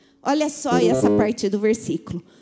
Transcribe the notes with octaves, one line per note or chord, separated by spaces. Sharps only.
F2
F3
C3
G#2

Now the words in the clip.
Olha só essa parte do versículo.